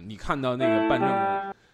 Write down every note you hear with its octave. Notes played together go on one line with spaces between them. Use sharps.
A3 E4
G3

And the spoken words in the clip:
你看到那个办证的